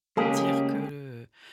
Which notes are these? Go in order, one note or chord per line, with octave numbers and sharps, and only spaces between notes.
C#3 G#3 A#3 G4 G#4